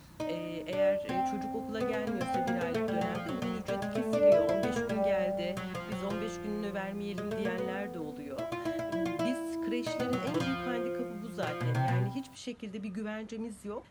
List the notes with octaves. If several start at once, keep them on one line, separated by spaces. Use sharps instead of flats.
D#4
D4
C4
B3
B3
A#3
C4
B3
A#3
B3
A3
G3
F#3
F3
F#3
F#3
G3
G#3
A3
D4
E4
E4
B3
A#3
G3
F#3
F3
F#3
F3
G#3
A3
A#3
B3
E4
F4
E4
E4
E4
F4
E4
D#4
B3
F#3
F3
E3
F3
F#3
F3
B2
C3
B2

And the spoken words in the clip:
Ee, eğer e, çocuk okula gelmiyorsa bir aylık dönemde bunun ücreti kesiliyor. 15 gün geldi, biz 15 gününü vermeyelim diyenler de oluyor. Biz kreşlerin en büyük handikapı bu zaten. Yani hiçbir şekilde bir güvencemiz yok.